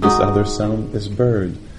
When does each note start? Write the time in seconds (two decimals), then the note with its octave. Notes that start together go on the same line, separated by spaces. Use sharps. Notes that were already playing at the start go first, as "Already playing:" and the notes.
0.02 G#2 D#4 F#4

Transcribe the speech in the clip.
This other sound is bird.